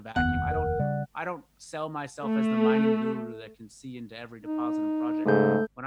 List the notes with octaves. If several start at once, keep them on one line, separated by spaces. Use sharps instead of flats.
F1 D#2 B3 F#5
A#4
C#3 G3 D5
A3
D#4
G#2 C#3 A3 A4 G6